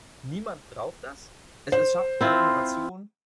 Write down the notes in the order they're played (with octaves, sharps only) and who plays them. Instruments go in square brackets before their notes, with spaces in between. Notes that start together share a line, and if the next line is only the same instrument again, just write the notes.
[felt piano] C5
[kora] C4 E4 F4